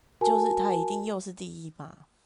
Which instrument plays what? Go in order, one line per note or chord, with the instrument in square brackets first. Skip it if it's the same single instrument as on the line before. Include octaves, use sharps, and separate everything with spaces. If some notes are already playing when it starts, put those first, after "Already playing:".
[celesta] F#4 A#4 G#5 A5